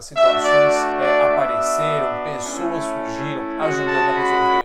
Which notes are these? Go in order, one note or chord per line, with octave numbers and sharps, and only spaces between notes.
A3 D4 F#4 E5
D5
D5
B3 D4 F#4 E5
A3 C#4 E4
G#3 C#4 F#4
A5
B5